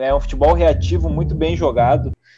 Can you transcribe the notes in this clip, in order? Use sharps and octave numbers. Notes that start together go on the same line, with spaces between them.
E1
C2
F2
C2
D3
A#1
E2
B2
D#2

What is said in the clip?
É um futebol reativo muito bem jogado.